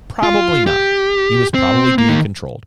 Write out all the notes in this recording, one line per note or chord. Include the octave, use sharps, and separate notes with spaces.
F4
G4
C4
A#3
D#3